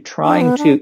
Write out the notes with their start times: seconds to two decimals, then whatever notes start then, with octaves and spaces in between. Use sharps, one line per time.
0.25 D4
0.41 B3
0.58 D4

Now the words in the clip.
trying to